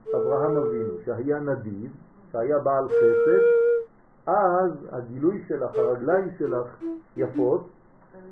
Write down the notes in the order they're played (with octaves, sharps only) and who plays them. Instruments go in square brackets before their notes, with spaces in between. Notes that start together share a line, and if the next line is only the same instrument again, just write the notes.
[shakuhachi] A4
A#4
A4
G4
F4
E4
E4
D4